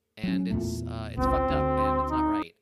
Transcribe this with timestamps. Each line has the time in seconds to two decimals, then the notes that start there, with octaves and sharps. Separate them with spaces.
0.23 F#3 C#4
0.51 E2 A#2 A3
1.17 G#1 C#2 C4
1.50 D2
2.10 D#4